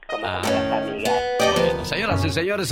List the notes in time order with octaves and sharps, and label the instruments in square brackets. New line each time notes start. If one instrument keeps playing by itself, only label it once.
[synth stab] D#5
[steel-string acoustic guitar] A2 D#3 C#4
B3
[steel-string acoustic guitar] G4 A4 D5 [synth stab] D#5 G5 D6
[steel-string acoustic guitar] D#3 B3 [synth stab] F3
[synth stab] F#2 C#4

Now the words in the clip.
cómo Ah. somos las amigas. Bueno, señoras y señores,